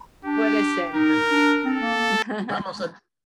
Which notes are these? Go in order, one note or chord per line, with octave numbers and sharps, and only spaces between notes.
D4 G4
D#4 A#4
D4
C4 A4
A#3
A#3